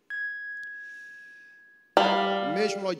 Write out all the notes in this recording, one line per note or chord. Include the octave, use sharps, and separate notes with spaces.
G#6
G3 G4 F5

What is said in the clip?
O mesmo Lloyd